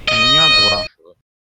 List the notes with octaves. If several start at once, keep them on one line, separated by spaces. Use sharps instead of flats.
D#5